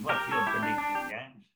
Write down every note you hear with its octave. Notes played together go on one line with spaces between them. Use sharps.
G4 A#4
A4 C#5
E4 G4
D4
D4
G4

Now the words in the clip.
What's your prediction, James?